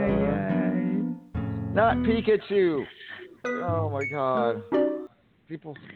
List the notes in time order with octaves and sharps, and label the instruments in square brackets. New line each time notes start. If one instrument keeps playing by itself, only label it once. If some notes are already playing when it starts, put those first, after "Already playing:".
[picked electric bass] G#1 C#3 F3
F3 A#3 B3 D4
F2 A2 C#3
E1 B3
[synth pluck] B3 B4 D#6 B6
G#2
C#7
A3 A#4
C#4 D#4 F#4 G4 D5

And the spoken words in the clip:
ay, ay. Not Pikachu. Oh my god! People.